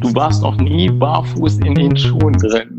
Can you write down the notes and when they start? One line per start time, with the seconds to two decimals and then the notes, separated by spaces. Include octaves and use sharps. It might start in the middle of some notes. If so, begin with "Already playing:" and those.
Already playing: B2
0.30 G#2
0.59 F#2
0.88 B2
1.46 G#2
1.62 F#2
1.76 E3
1.90 C#3
2.04 B2
2.20 G#2
2.34 F#2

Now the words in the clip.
Du warst noch nie barfuß in den Schuhen drin.